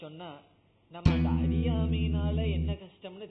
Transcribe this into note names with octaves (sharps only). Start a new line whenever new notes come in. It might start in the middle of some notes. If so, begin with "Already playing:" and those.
D#2 E3 B3